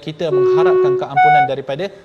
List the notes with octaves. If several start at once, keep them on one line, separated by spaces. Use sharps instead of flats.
F#4
F#5